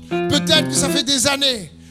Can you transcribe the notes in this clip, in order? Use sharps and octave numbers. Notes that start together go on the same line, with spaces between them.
F3 F4
F3
C3
F3
E4